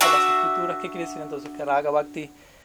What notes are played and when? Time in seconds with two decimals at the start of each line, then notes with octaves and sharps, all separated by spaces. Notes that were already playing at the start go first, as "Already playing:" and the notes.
0.01 D4 F#4 E5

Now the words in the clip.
por las escrituras, ¿qué quiere decir entonces que Raga Bhakti